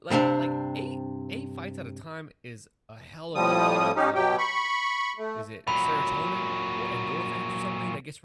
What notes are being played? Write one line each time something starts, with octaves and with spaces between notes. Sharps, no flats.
G2 C3 C4 D4 F5
F2 A2 F3 G3 D#6
C#4 D#4 G4
B2 F#3 G4 G5
B5 C#6
A3
A#2 F#3 B5